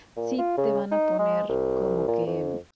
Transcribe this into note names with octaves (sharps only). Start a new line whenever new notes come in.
A#2
F4
C#3
D#4
G#3
C2
A#2
F2